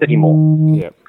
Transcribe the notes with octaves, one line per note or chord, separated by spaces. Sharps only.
D3
D#3
D#3